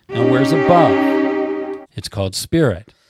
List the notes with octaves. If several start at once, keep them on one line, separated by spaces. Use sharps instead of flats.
C#4 D#4 G4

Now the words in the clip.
Now, where's above? It's called spirit.